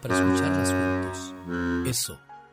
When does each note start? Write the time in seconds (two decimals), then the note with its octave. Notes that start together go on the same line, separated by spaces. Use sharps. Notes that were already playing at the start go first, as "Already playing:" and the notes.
0.09 F#2
0.24 F#2
1.41 F2